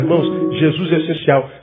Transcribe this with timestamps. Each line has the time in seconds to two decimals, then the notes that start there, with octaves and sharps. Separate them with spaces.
0.02 E3
0.13 F#3
0.22 E3
0.31 F#3
0.41 E3
0.64 D#3
0.85 D#3
0.95 E3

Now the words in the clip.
Irmãos, Jesus é essencial.